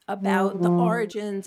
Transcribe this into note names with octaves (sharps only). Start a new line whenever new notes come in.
G3
G3
F3